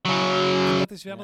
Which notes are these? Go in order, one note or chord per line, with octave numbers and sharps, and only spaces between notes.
C#3 F#3